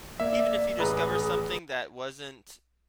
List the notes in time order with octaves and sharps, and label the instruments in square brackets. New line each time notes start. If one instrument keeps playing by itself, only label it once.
[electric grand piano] A#3 E5 [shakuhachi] D5
[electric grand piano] A1 B4 A#5 [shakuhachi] G#4